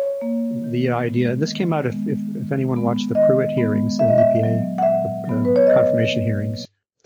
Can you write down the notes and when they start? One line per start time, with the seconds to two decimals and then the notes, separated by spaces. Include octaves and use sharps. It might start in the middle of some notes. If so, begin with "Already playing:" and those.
Already playing: C#5
0.21 A#3
0.64 D#3
1.06 G#3 B3
1.47 D#3
1.90 G#3 B3
2.31 D#3
2.73 G#3 B3
3.15 D#3 D#5
3.57 G#3 B3
3.99 A#2 E5
4.08 D#5
4.18 E5
4.41 F#3 B3
4.78 F#5
4.83 A#2 E5
5.25 F#3 B3
5.45 B4
5.56 C#5
5.66 B2 D#5
6.08 A#3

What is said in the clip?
the idea. And this came out if, if, if anyone watched the Pruitt hearings, the EPA uh, confirmation hearings.